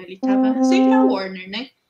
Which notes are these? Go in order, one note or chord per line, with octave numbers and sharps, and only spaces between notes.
C4
C4